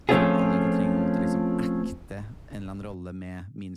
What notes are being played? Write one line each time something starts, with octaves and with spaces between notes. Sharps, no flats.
F3 A3 C4 C#4 F4 G#4